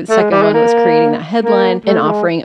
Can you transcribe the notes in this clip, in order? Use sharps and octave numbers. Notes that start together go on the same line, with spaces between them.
A3
G#3
G3
G#3
A#3
A#3
A3
A3
G#3